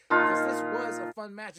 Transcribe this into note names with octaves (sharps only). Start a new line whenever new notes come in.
A#2 D#4 F4 A5